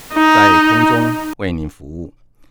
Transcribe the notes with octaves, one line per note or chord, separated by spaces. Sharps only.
D#4